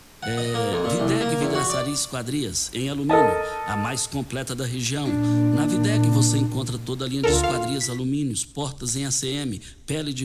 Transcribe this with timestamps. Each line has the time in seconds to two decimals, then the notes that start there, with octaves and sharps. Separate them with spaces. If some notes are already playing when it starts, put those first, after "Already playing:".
0.23 F#5
0.38 D#5
0.54 A#3
0.72 F2
0.84 A#2
1.00 C2
1.21 A#3
1.41 E2
1.55 F#4
1.70 D5
3.09 A4 A#4 D#5 A5
5.05 A#2 D4
7.23 D2 F4 A4 A#4
7.43 F5
7.81 B6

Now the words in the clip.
É, Videg Vidraçaria Esquadrias em alumínio, a mais completa da região. Na Videg você encontra toda a linha de esquadrias alumínios, portas em ACM, pele de